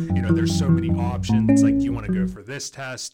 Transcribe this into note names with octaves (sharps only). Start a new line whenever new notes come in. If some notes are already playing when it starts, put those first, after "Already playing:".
Already playing: E3
F#2
E3
F#2
E3
F#2
A1
A2
C#4
A1
A1
F#3